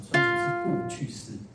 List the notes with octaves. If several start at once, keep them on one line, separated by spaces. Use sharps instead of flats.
F4 F5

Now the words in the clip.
算的是过去式。